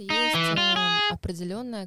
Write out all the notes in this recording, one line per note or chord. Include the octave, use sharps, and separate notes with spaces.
D#4
E3
F4
G#4